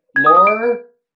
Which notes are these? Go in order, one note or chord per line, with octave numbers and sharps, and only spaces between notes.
G#6
D#6
D#6
D7